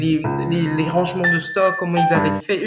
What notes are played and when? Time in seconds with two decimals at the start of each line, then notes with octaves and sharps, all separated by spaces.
0.24 C#2
1.24 A6
1.97 G5
2.15 G2